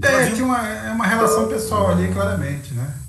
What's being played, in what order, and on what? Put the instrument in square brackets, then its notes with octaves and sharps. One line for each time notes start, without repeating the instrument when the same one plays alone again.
[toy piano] A4
[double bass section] F#2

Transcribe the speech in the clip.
É, tinha uma, é uma relação pessoal ali, claramente, né?